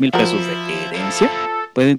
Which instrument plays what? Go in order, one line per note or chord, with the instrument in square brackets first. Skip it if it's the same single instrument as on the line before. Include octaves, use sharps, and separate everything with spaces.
[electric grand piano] F3 [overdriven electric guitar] E4 [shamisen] F#4 A#4
[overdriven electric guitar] A#3 E4 [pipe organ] A4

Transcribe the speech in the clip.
mil pesos de herencia pueden